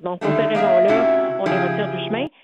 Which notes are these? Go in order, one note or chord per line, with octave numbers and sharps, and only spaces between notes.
D3 D#3 G3 A3
A#3 G#4 D5 E5
C3 A3 C#4 E4 F#4 G4
C#3 F3 E4 G4 G#4